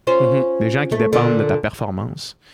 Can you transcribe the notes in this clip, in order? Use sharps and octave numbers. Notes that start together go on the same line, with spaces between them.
C#4 F4 C5
A3
A#2 D3